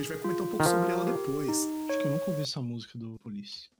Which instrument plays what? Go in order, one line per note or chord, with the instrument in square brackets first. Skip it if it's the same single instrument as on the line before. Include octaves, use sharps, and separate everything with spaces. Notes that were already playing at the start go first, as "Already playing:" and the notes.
Already playing: [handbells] G#4
F4
[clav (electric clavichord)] D#3
[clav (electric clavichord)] F3 [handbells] A#4
[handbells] G4
D#4
C#5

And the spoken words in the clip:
A gente vai comentar um pouco sobre ela depois. Acho que eu nunca ouvi essa música do Police.